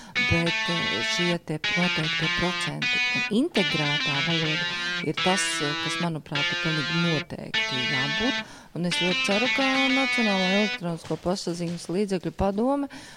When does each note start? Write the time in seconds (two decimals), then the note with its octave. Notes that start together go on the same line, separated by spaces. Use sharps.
0.17 B3
0.47 A3
1.64 G#3
1.84 F3
2.04 E3
2.23 F3
2.83 B3
3.56 D4
3.71 C4
3.85 D4
4.01 C4
4.15 E3
4.30 E3
4.45 F3
5.18 E3
6.36 F3
7.54 A3
8.92 D4
9.11 C4
9.31 B3
9.46 A3
9.61 G#3
9.76 B3
9.90 B3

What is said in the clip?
Bet uh, šie tie noteiktie procenti un integrētā valoda ir tas, uh, kas, manuprāt, ir pilnīgi noteikti jābūt. Un es ļoti ceru, ka Nacionālā elektronisko plašsaziņas līdzekļu padome